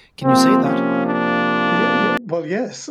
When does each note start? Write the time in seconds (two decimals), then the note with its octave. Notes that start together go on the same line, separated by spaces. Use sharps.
0.22 C3 F3 A#3 C4
0.63 C#4
1.05 D4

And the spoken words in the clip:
Can you say that? Yeah, yeah, well, yes.